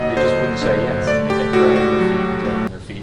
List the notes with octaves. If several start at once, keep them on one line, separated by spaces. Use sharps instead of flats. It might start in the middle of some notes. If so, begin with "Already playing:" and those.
Already playing: D#2 F#3 D#5 F#5
D3 C5
D3
A3 D5
G4
A2 F#4
F#4
F#3
A3